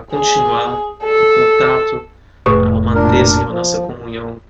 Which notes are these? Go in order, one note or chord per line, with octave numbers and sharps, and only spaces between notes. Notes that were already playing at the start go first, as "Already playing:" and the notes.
G#4
A4
F1 A2 G#4 B4 C#6
A#2 D4 A#4
F3